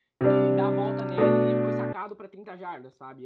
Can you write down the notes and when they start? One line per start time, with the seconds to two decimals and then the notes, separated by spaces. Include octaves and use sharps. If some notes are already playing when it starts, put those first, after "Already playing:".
0.21 C3 G3 D4
1.18 B2 A3 D4